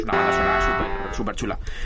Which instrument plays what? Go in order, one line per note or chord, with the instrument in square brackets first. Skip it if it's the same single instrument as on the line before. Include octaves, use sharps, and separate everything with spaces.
[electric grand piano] F2 [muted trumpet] F#4 [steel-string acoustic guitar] G4 [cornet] E5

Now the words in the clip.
una banda sonora súper súper chula.